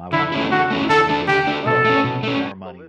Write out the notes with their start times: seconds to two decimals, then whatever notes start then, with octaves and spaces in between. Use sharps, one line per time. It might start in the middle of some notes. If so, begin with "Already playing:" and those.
0.13 D3 E4
0.32 A3 C#4 E4
0.51 D3 F#4
0.70 A3 C#4 E4
0.89 D3 A4
1.09 A3 D4
1.28 D3 G4
1.47 A3 D4
1.66 B2 A4
1.85 A3 C#4
2.04 B2
2.23 A3 C#4